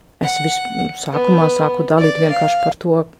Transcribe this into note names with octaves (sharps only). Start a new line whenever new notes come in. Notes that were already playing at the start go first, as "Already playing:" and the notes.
F#5
B3
D5
F5